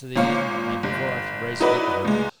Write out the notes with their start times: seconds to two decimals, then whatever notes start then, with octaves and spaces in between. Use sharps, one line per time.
0.16 G#1 A#2 C#5 F5 C#7
0.83 G1
1.60 D#4 E4 F#4 B4 D5 D#5
2.05 C#2 G#3